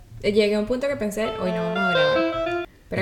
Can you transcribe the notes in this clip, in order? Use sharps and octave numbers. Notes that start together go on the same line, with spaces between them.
A4
A3
F5
C5
E4
E5
F4